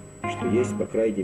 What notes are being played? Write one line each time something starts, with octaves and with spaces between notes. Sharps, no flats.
G#2 F4
A#3
G#2
G#3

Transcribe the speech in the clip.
что есть, по крайней